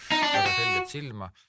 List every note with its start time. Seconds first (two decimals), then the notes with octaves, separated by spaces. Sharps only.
0.12 D#4
0.23 D4
0.35 G4
0.46 F#4